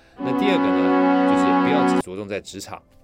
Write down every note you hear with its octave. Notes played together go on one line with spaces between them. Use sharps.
F#3 B3 C#4 F#4